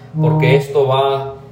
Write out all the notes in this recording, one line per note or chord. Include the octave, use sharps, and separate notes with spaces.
D#3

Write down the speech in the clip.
porque esto va